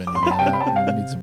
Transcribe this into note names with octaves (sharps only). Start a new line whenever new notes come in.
D6
C6
B5
A5
C3 G5
B5
A5
C3 G5
F5
C3